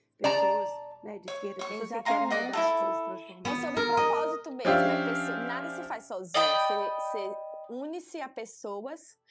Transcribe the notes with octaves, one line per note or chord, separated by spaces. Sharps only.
D5 A5 A#5
C#5
C#5 C#6
F5 G#5 A#5 C6
D5 D#5 F#5
E4 F4 A4
B3
A#4
D#5
F3 C#4 D4 G4 E5 F5
D5 D#5 G5 B5